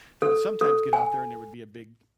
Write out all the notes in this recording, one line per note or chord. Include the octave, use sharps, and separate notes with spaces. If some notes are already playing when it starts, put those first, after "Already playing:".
A4
A4
G#5